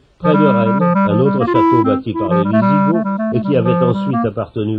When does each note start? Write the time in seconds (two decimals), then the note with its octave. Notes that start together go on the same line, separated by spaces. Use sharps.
0.24 F3
0.34 G3
0.64 G3
0.80 F3
0.95 G3
1.09 F3
1.24 G3
1.39 A#3
1.47 F4
1.54 E4
1.84 C4
2.14 E4
2.29 F3
2.44 G3
2.52 A3
2.61 G3
2.93 A3
3.04 G3
3.18 A3
3.33 A3
3.43 G3
3.54 F3
3.64 F3
3.93 G3
4.12 A#3